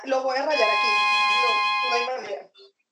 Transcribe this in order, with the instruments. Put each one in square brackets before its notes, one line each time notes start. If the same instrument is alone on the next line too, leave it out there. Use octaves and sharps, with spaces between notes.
[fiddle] G#5 C6